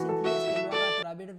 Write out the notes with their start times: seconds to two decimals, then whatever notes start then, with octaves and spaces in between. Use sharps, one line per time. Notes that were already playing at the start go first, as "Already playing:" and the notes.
Already playing: E3 F#4
0.09 A4
0.24 F#4 E5
0.47 E4
0.72 A4 D5